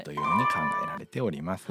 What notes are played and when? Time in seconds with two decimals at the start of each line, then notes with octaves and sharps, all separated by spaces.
0.17 C6
0.24 D6
0.31 B5
0.38 D5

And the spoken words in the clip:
いというふうに考えられております。